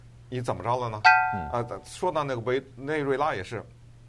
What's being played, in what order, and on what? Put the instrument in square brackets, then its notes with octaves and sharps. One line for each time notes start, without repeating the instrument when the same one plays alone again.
[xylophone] F#5 A5 F6 G6 B6 D#7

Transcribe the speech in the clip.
你怎么着了呢？嗯啊，说到那个委内瑞拉也是